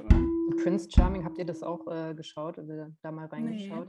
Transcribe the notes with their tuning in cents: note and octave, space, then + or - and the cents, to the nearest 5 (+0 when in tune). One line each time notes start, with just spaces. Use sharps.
E4 +20
E4 -40